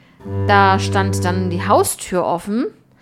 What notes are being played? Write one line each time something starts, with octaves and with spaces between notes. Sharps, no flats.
G2